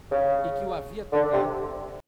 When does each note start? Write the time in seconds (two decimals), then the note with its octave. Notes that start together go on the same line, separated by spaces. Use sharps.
0.11 C#3
1.13 D3
1.32 C3